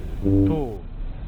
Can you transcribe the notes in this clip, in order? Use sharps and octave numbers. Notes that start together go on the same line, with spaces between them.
G2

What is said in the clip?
と、